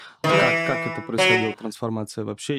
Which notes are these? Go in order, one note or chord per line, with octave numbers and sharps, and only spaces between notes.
D#3
E3
F#3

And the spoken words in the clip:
Да. Как, как это происходила трансформация вообще?